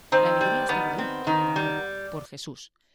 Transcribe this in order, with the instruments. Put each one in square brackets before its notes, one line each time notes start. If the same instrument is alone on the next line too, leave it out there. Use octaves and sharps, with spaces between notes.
[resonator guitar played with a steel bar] D#3 [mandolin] C4
[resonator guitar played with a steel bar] G3
[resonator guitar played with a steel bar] D#3 [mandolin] B3
[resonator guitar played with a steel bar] C4
D#3
G3